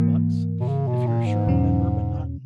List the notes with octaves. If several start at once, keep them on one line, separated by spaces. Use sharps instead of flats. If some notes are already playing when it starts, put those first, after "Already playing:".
Already playing: G#2 E3 A#3
B2
C#3
B2
A#2
G#2
E2 B2 F#3 C#4